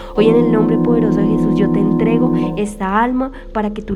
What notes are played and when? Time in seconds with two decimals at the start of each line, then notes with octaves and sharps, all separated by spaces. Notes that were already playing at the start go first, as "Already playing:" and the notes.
0.17 E3 F3 G3 B3 D#4 F4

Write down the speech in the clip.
Hoy en el nombre poderoso de Jesús yo te entrego esta alma para que tú